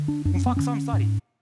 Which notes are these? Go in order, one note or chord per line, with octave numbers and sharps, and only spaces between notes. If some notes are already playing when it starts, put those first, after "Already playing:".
Already playing: D3
D4
F#2 D4
C#4
B3
D3 C#4
G#2